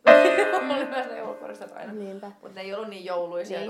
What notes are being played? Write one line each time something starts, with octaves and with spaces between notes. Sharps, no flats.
D4 C5 D#5 E5